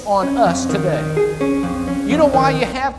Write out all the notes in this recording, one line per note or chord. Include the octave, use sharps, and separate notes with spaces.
C#4
F2
D#3
D#3
G#4
C#4
F2
C#4
F2
D#3